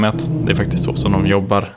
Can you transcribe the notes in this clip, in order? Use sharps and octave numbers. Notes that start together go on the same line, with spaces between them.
C3 E3
D#3
C2 E3
F#3
C3 F3
E3
C2 D#3
D#3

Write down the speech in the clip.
mig att det är faktiskt så som de jobbar